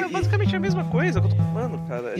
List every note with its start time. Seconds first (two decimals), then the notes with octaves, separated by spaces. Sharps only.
0.22 G#2
0.46 G3
0.69 E3
0.93 E3
1.17 G#2
1.39 E3
1.63 E3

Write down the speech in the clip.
É basicamente a mesma coisa que eu tô falando, cara.